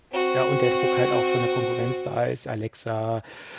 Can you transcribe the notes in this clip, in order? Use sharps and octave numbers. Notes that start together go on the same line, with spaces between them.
C4 F#4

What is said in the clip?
Ja, und der Druck halt auch von der Konkurrenz da ist, Alexa,